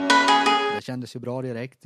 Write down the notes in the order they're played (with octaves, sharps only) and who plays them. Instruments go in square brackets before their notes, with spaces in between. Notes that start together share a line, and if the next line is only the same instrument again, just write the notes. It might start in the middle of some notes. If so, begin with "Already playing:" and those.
Already playing: [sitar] F#2
[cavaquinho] B4
G#4
G#4